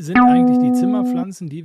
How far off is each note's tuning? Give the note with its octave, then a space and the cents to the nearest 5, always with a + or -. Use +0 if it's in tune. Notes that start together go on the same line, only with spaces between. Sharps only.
B3 +15